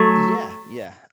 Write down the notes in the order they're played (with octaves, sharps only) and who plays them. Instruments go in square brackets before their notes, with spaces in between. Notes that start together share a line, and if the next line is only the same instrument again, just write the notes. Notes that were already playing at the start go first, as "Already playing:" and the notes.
Already playing: [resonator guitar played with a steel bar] F#3 A3